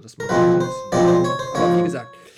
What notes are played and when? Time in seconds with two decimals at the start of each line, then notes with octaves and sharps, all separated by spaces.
0.20 A#4
0.29 B1 A#2 F3 G#3 C4 B4
0.61 C5
0.92 B1 A#2 F3 G#3 C4 D5
1.08 C5
1.24 C#5
1.39 C5
1.55 G#2 F3 A#3 C#5